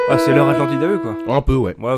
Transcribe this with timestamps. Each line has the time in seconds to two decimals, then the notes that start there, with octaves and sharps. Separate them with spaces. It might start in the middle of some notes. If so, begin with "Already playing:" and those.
Already playing: A#4 B4
0.10 E4
0.32 E4
0.53 E4